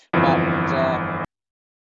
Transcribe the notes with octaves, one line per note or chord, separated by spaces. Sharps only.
G1 F2 E3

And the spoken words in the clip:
But uh,